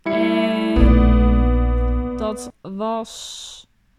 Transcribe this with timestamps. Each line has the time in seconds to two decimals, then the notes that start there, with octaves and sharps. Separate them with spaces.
0.05 G3 E4 C#7
0.76 A#1 B3 D#4 D5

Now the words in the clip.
En dat was.